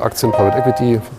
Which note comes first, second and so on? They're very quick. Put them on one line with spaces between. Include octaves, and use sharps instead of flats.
A#5 C5 D#5 G5